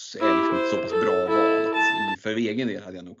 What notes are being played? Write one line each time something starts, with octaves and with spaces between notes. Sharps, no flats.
E4 G4
C5
A4
E4 A4
A5